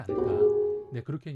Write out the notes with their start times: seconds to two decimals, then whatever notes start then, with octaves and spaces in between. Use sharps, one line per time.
0.09 G4
0.18 F#4
0.27 G#4